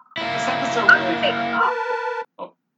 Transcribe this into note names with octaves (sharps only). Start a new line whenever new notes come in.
A#3 E4
A#4 B4 A5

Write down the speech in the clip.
this episode I was really, gonna say,